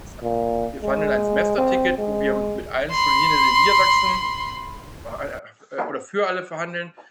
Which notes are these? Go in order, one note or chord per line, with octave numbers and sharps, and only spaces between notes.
A#2
G#3
C4
G#3
B5 C6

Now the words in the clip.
Das heißt, wir verhandeln ein Semesterticket, wo wir mit allen Studierenden in Niedersachsen äh, oder für alle verhandeln,